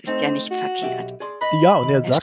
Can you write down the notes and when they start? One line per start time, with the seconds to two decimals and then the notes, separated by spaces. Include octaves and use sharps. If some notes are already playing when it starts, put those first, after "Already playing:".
0.07 A3 C4 D#4
0.51 F#4
0.82 B1 G4 E5
1.20 G#4 D5 C6
1.41 D#5 B5
1.83 D#3